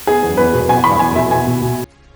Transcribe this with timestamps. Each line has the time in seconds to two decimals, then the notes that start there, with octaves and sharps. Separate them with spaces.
0.07 B3 G#4
0.23 E2
0.37 E2 B4
0.53 B2
0.68 B3 G#5
0.84 E2 B5
0.99 E2 G#5
1.16 B2 E5
1.31 B3 G#5
1.47 B2
1.62 B2